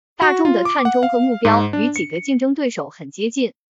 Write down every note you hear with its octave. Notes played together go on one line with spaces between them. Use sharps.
F#4
F4
D6
F#5
F5
G#2
D4
C#7